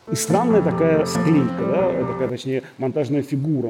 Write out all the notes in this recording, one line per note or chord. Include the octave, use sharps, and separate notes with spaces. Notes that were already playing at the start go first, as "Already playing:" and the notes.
A3
F3
F2
C3
A3
F3
C4
G3
C2
C3